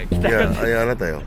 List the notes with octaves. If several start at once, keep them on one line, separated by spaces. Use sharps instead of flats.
F2
E2